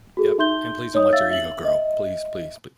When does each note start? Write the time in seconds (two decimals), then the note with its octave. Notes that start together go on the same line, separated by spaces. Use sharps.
0.17 F#4 G#4 A4
0.38 D#4 E5 C6 G6 G7
0.94 D#4 C#5 D#5 D#6
1.13 E5 F5 E6 A6
1.31 E5 F#7
1.65 D#5 E5